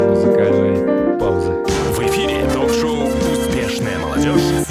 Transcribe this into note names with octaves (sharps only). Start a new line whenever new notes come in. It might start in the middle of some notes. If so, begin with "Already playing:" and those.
Already playing: F3 G3 A#3
G3
A#3
C4
D4
F4
A#4
G4
A#4
G4
A#4
G4
D4
C4
A#3
A#3
C4
A#3
D3
F3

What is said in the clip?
музыкальной паузы. В эфире ток-шоу «Успешная молодежь» с